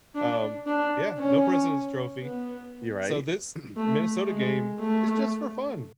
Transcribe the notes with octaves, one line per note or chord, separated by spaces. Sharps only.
D4
D4
C#4
B3
A3
G#3
A3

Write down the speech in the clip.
Um, yeah, no president's trophy. You're right. So this Minnesota game is just for fun.